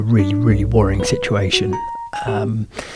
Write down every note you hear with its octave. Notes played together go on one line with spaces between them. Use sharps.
D4
B1
B4
F#4
A#5
G#5
G4